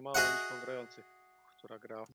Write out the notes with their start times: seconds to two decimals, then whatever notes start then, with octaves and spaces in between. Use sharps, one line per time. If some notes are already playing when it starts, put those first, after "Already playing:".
0.15 F#4 G#4 D#5 E5 F#5